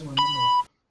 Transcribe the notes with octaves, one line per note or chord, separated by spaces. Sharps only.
B5